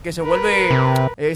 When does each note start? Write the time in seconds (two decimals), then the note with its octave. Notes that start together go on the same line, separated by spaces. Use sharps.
0.22 A#4 B4
0.70 C3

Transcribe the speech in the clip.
que se vuelve eh,